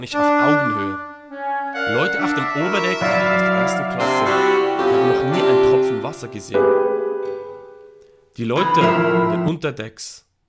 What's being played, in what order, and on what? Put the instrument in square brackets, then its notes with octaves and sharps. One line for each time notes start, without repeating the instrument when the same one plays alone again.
[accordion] D4
[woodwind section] C#4
[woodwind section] A#4 D5 F5 [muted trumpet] F#5
[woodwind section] D4 [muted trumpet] E5
[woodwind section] E4 F#4 A#4
[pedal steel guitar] F#3 E4 [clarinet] D5 [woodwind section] F5
[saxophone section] C3 D4 C5
G3 E4 F#4 G4
F2 C#4 G4
C3 D4 F4 G4
[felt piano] G4 G#4 B4
[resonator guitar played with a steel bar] F2 E3
[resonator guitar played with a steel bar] A2 A#4 E5 [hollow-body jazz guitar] F3